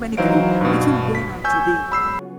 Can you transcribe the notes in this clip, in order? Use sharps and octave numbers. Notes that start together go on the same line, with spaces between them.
E3 F#3 D#4 C5 F5 D7
G2 B2
B6
G#5 C#6 E6 G6
B5 E6 C7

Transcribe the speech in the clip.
many people. Between then and today,